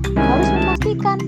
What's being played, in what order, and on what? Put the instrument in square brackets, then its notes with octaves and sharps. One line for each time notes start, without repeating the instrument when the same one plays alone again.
[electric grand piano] C3 D#3 G#3 C#4 E4 [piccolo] G#5
[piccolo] A5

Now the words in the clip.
harus memastikan